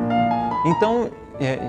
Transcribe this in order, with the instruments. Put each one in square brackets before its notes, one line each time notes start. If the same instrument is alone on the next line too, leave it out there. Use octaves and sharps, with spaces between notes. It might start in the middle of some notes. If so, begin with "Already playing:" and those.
Already playing: [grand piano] A#2 F3 A#3 D4
F5
G#5
B5
A#5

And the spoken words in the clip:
Então,